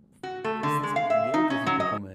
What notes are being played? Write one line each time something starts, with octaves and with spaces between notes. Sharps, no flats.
F#4
A3
D3
G#3
F5
E5
D#4
C#4
F#3
D#5